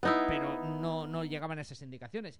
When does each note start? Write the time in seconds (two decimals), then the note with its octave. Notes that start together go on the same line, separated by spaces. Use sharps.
0.03 B3 D#4 E4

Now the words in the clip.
pero no, no llegaban esas indicaciones.